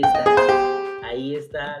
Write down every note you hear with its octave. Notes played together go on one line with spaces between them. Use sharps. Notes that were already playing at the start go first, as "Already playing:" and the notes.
G5
D#5
G#4
C5
G4